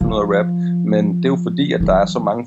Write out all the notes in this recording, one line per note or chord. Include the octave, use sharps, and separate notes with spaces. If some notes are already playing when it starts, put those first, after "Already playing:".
F3
E3 F#3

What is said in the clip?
finde ud af at rap. Men det er jo fordi, at der er så mange